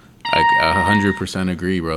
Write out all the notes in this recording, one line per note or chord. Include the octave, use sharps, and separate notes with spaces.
A#5